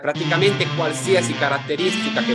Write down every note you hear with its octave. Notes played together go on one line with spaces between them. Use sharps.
D#3
D3
C3
D3
C3
A#2
C3
G3
A3
A#3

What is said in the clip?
praticamente qualsiasi caratteristica che